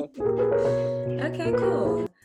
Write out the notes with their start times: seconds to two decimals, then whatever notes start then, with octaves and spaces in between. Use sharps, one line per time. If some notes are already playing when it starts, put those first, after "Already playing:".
0.20 G#4
0.24 A#2 G4 A#4
0.38 G#4 B4
0.51 A#4 C#5
0.64 B2 A#4 C#5
1.05 B2
1.45 A#2 A#4
1.53 B4
1.62 G4 A#4
1.85 A#2 E4 G#4